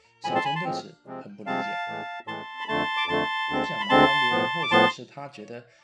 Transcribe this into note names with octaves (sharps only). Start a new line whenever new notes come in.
A2 F3 G#3 C4 G#5 B5
A5 C6
G#5 B5
A5 C6
A2 F3 G#3 C4
C3 F3 G#3 C4
C3 F3 G#3 C4 F5 A5
A2 E3 G#3
A2 E3 G#3 A5 C6
B5
F2 D3 A3 A5 C6
D6
F2 D3 A3 A5 C6
D2 D3 G#3 C4
B5
D2 D3 G#3 C4 A5 C6
A2 F3 B3
D6
A2 F3 B3 A5 C6